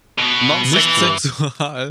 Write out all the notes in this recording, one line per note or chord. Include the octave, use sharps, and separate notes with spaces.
B2 B3
E3